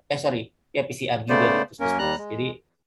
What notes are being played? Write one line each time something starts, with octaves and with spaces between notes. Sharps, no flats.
C#3 A3 B3 C5 D5
F#2 A#3 C#4 A#4
D#2 G3 A#5 F#6
G#3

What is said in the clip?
Eh sorry. Ya PCR juga di puskesmas. Jadi